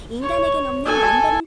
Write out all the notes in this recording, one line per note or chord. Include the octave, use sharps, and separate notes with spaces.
C#5
A4 G#5